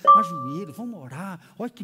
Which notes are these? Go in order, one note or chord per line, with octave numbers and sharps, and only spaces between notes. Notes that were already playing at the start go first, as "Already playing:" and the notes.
C#5 D6